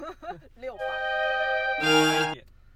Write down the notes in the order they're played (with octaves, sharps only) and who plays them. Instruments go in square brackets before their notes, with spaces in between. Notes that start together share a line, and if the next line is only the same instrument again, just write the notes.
[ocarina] C5 [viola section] D#5 [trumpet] G5
[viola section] D#3 G#5 [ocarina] D#4 [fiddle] F5 F6